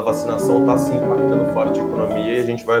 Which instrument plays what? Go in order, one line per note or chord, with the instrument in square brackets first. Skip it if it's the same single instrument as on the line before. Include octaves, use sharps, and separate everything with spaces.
[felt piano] E2 D4
D4
C#3 G3
C#4
E2 D4
D4
C#3 G3 C#4
C#4
F1 D4
C#4
E2 E3 G3 D4
E4
F1 D5
E5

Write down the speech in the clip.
vacinação está sim impactando forte a economia e a gente vai